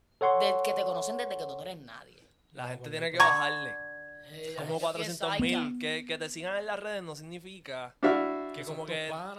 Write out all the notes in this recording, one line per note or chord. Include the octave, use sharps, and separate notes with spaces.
A4 C#5 F#5 C6 C#6
D3 A#5 C#6 G#6
B3
D4 E4 F#4 E5 F5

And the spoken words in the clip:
de, que te conocen desde que tú no eres nadie. La gente tiene que bajarle. Eh, Como gente es bien 400 mil. Que, que te sigan en las redes no significa que como que... panas.